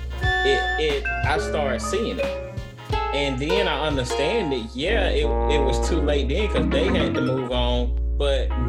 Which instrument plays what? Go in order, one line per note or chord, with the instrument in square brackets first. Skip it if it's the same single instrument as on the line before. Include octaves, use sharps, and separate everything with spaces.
[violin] F#4 A6
[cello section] B2 F5 [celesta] G6 E7
[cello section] A2 D5 [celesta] G#4 F#6
[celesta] D#6
[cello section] G3 [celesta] C#5 D#7
[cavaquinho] G#4 A4 E5
A#4 B4
F4 G#4 A#4 G#5
[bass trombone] F#1
A#2
F#2
[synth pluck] D#3 F#3 A3 C4 C#4 D#4
C#4 F4 A4 B4
F#2 F#3 A#3 C4
G2 C#3 C4 D4 E4
D#4 A4 A#4 F6
E6